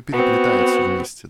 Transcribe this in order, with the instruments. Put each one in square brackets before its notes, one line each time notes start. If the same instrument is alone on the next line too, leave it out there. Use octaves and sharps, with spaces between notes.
[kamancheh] B3 C4 [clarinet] F#4